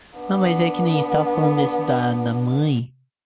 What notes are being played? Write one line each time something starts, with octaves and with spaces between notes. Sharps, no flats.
B3 D4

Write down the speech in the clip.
Não, mas é que nem você tava falando desse da, da mãe.